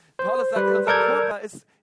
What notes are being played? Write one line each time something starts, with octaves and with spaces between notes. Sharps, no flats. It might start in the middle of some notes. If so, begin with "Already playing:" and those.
C5
G3 B4
A4 A#4 D5 G6 G#6